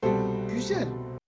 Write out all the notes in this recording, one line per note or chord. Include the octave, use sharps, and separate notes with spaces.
C2 B2 G3 A4 C5
C2 B2 G3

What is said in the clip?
Güzel.